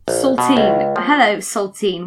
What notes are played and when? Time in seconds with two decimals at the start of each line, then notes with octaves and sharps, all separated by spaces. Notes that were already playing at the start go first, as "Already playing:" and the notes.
0.08 A#1
0.38 B2
0.57 C#2
0.96 F3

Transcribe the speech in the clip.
Saltine. Hello, Saltine.